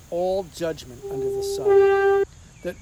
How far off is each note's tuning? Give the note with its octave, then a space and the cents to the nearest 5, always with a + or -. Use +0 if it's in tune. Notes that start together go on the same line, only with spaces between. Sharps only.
G4 +20
G4 +10